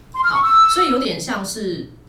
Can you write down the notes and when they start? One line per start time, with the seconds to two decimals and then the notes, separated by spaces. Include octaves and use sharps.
0.14 C6
0.23 F6
0.33 C#6
0.42 E6